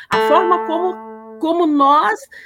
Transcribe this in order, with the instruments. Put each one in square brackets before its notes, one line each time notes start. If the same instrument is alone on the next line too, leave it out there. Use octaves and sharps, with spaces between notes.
[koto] A3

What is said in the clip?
A forma como, como nós